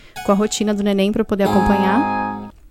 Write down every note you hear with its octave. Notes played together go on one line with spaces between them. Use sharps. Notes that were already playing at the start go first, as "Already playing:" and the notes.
F#5 G#5
G#2 F#3 C4 D#4 G#5 C6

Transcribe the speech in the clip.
com a rotina do neném para poder acompanhar.